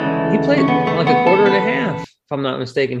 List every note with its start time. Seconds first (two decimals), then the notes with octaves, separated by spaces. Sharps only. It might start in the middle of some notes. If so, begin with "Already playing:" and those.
Already playing: D2 C#3 E3 G#3 A3
0.58 C#4
0.68 B3
0.87 A3
1.07 B3
1.27 A4
1.46 B4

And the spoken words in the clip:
he played like a quarter and a half, if I'm not mistaken.